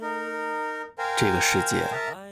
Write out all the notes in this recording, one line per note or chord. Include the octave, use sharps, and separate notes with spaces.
D#4 A#4
A#4 C5 F5 G5 G#5 A#5
A#4 E5 A5 A#5 D#6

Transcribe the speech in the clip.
这个世界，